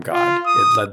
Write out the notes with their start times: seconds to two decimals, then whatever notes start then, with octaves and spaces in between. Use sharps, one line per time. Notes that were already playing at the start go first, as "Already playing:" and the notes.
0.13 F4
0.46 D#6